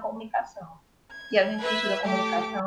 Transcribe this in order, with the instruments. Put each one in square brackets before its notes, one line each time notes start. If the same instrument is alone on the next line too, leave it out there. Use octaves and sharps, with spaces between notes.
[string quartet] G#6
[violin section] B4 E5
[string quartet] A3 A4 D6 [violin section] G4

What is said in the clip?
comunicação. E a gente que estuda comunicação,